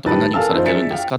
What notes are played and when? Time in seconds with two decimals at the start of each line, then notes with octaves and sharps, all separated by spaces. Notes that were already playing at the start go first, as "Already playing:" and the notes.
0.06 D#3 G3 B4 A5 A6
0.34 A4 A#4 F5 G#5 A5 E6
0.50 F#1 F3 D#4 C5
0.64 D4 G#4 E5 A6 B6 C#7
0.91 F5 G5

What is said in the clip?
とか何をされてるんですか？